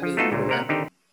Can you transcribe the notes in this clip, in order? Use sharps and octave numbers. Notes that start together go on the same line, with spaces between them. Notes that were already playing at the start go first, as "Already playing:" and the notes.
F3
A3 B3 D#4 F4 F#4 A4
C#2 A#2 D3
C3 A#4 F#5
D3 D#3 C4 D#4 G4